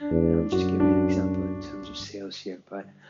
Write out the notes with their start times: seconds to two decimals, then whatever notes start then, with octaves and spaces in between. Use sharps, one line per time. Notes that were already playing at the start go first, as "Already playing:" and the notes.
Already playing: D4
0.11 E2
0.52 F#2 F#4
0.80 D4